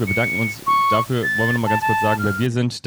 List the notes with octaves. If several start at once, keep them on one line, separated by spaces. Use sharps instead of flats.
C#7
C#6
A6
A5
A5
F6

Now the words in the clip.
Wir bedanken uns dafür. Wollen wir noch mal ganz kurz sagen, wer wir sind.